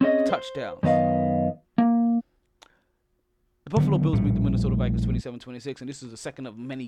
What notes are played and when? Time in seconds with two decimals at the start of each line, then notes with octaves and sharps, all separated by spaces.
0.01 C4 C#4 G#4 D#5
0.29 C5
0.83 F#2 D#3 B3 D#5 F5
1.78 A#3
3.76 D3 D#3 F#3 B3
4.13 A#1 A2 G3 A3